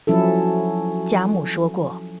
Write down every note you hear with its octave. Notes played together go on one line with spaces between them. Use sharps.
F3 F#3 C#4 E4 A4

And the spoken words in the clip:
贾母说过，